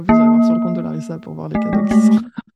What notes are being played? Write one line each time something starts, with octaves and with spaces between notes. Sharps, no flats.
A#3
A3
G#3
A3